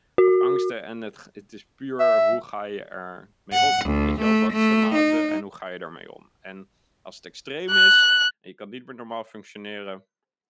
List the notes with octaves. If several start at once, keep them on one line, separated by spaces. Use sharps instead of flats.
F#4
E5
F#5
D2
A3
A3
D#4
F#6